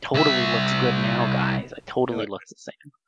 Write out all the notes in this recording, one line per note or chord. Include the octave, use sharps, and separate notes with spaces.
C2 E5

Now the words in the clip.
totally looks good now, guys. It totally Like- looks the same.